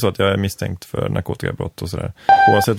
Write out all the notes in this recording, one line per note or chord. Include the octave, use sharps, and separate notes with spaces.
G5